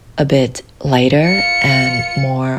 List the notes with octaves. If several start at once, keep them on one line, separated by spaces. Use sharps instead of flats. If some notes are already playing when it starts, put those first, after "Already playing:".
F4 C#7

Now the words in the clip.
a bit lighter and more